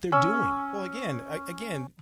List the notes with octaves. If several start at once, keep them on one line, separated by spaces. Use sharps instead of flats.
C#4 E6